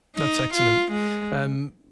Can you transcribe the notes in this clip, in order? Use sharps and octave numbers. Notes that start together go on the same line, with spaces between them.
D#4
F4
G#3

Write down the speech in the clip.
That's excellent. Um,